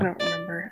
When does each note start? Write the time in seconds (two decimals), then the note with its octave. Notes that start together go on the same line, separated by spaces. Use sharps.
0.20 D5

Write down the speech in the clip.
I don't remember.